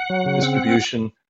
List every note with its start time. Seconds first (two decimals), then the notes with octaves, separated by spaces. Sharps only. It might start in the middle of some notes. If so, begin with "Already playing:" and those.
Already playing: F#5
0.10 F#3
0.26 C#3
0.43 C4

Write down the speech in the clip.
the distribution